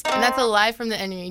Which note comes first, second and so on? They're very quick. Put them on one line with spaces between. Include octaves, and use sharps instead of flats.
D#4 A#3 C4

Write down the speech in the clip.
Mm-hmm. And that's a lie from the enemy.